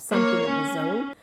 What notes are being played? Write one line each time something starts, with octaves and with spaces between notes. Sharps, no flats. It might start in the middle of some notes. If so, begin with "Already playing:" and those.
A#3 C#5
C#4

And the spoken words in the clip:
something of his own,